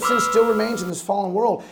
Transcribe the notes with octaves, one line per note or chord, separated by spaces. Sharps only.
B4 B5 C6 D6 E6 F6